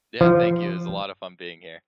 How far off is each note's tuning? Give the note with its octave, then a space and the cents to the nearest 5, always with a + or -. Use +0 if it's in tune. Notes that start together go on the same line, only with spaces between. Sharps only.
F3 -25